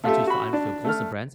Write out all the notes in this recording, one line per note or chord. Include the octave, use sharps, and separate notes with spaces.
A3 F4 G4 A4 E5
F#4 B5
D4
A3 F6